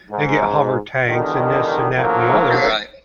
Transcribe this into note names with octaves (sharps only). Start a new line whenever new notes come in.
G#2
E2 G2 D3 D#3
E2 D3 F3 F#3 A#3 A#4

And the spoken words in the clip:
and get hover tanks and this and that and the other right.